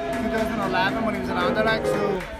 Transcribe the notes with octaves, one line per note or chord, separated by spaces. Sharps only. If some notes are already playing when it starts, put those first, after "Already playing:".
Already playing: C3 D#3 G#4
E2
E2
D#3
C3
E2
E2
A4
D#2 G#4 C5
D#3
D#3 G#4 C5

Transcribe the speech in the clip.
2011 when he was at Anderlecht, so